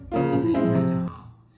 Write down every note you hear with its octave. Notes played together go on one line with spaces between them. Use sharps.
C#3 F3 A#3 F4
F3 C#4
E4
G#3 C4 C#4 E4
F3
C3 F3